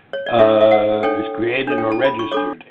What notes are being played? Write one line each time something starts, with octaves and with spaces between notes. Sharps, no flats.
C#5
D5
D4 A4 C#5 E5
E5
F#5
D4 A4 C#5 G5
D4 A4 C#5
G5
A5
B5
C#6
D4 A4 C#5 D6